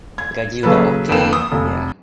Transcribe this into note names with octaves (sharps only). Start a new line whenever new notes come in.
G#6
C#3 F#3 A#3 A4 B4
F2 A#3 B3 G5 E7
D#6
F1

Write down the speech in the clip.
Gaji udah oke okay, ya.